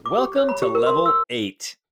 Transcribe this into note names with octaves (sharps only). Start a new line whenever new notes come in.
D6
G4
C#5
B5
G4
A#4
C6
E6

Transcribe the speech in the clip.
Welcome to level 8.